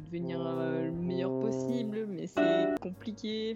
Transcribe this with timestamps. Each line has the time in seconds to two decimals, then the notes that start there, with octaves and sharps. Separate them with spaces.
0.21 C3
1.07 C3
2.37 G3 D4 F#4 E5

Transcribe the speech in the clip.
devenir le meilleur possible, mais c'est compliqué.